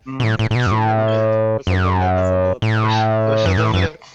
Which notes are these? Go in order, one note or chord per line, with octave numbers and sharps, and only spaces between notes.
B2
A2
A2
A2
B2
F#2
A2
F#2
A2
F#2
A2
F#2